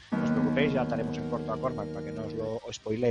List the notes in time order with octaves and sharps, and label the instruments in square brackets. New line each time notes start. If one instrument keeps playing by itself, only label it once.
[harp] D#2 D#3 F#3 B3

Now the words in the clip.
No os preocupéis, ya estaremos en corto a Cormac para que no os lo spoile